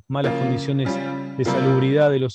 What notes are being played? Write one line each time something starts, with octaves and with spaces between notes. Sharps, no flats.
C#3 F3 A#3 F4
C#3 G3 C#4 F4
C3 G3 A#3 F4